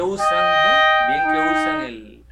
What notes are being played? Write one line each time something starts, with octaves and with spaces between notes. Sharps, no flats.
D#5 G5
D#4